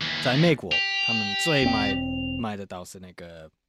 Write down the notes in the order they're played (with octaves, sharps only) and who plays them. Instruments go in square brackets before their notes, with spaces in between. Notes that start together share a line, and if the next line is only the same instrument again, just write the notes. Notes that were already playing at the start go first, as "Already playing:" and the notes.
[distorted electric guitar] D#2 E3
[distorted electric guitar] G4 [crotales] F7
[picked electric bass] E1 C4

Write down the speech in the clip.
在美国，他们最卖卖的到是那个